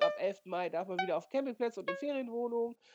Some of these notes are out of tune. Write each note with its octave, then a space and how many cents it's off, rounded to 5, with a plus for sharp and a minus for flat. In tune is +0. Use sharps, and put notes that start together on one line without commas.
D5 +30
F#5 +45
C#5 -15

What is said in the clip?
Ab 11. Mai darf man wieder auf Campingplätzen und in Ferienwohnungen.